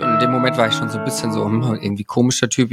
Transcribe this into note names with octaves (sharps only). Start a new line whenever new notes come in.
D#3 E5
D#3
C#4
A3
D#3
D#3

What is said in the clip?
Und in dem Moment war ich schon so ein bisschen so, hm, irgendwie komischer Typ,